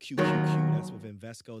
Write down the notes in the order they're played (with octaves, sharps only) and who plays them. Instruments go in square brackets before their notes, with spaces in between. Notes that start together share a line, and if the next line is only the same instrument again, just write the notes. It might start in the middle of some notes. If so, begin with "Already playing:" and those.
[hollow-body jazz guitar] D#2 D#3 F#3 A#3